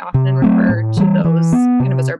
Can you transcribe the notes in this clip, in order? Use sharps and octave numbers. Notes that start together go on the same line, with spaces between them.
C3
F#3 A3 C4
A2
E3 G3
E3
B3
C3